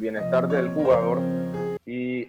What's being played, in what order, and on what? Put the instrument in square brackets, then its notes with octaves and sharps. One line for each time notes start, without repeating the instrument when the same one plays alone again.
[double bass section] C3 F3 A#3 [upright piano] D#5
[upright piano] C#5
A#4
[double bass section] F2 C#3 F3 C4 [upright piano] C5
[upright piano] G#4